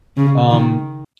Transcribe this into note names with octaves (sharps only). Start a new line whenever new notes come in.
C#3
D#3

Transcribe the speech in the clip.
Ähm,